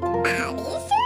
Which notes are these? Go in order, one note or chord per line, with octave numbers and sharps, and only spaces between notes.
F4
A#4
E5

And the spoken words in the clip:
宝林叔